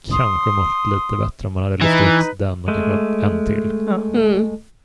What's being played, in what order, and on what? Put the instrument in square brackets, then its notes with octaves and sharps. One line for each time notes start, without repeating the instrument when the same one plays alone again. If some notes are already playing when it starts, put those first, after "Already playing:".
[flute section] C6 D#6
[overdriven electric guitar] E3 [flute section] D#4 B4
[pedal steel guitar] G#3 A3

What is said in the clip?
kanske mått lite bättre om man hade lyft ut den och kanske en till. Mm.